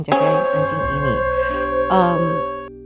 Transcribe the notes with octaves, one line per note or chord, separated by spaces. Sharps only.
C#4 C5 C#5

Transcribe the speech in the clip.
jaga anjing ini? Um,